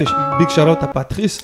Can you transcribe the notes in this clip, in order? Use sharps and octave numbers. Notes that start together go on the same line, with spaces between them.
C#4 E6
C#6